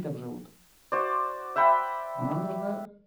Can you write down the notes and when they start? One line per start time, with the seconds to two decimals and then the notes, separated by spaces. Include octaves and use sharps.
0.92 F#4 C5 D5
1.56 E5 F#5 G5 B5